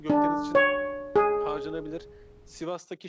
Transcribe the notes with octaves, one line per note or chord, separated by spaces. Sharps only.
D4
C#5
G#4